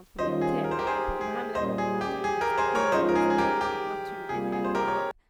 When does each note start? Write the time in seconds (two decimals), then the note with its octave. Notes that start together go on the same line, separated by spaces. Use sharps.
0.18 D#3 G3 C#4 F4 C5 D#5
0.41 G#4
0.64 A#4
0.71 C5
0.79 G4 A#4
0.87 G#4 C5
1.21 G#4
1.55 A#2 G3 C#4 C5 D#5
1.78 G#4
2.01 G4
2.24 G#4
2.41 G4 A#4
2.58 G#4 C5
2.75 A#4 C#5
2.92 G#2 F3 G#3 C#4 F4 C5 D#5
3.09 A#4
3.15 G#4
3.30 G#4
3.38 G4 A#4
3.61 G4
4.29 C3 G3 A#3 F4 G#4
4.52 G#4
4.64 C5
4.75 G4 A#4
4.88 C#5